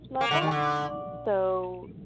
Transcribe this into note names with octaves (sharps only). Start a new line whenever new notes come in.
A#3
D3
D#3
D3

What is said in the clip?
level. So